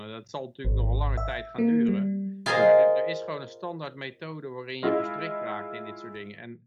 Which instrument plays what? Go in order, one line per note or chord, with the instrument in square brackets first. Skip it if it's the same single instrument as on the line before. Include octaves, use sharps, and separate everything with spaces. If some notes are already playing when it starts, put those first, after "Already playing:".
[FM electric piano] G#1
E5
A#3
G3
[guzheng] F4 G#4 A#4 C5 D#5
[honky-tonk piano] G#3 E4 F4 G#4 D#5